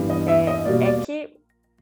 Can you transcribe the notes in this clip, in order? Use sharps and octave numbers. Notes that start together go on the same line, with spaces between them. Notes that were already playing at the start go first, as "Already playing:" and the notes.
Already playing: G2 E3 G3 B3
D#5
E5
D#5
B2 G3 A#3 D5
D5